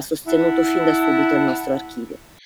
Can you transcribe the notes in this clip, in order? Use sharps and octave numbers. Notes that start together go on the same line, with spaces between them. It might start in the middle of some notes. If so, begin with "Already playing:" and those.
E4 E5 F#5 A5